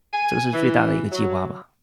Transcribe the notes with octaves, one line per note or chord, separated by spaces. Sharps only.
G#5
E3
F#3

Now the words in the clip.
这个是最大的一个计划吧。